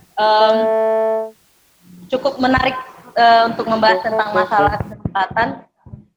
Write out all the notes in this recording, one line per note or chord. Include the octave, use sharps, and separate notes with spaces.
A3
F#3
A3
F#3
D3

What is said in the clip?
um, cukup menarik uh, untuk membahas tentang masalah kesempatan,